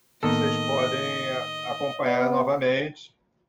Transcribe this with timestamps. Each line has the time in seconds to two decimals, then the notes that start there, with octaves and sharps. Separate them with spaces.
0.23 A2 D#3 A#3 B3 A4 D#5
2.06 B3 D5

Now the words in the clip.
vocês podem acompanhar novamente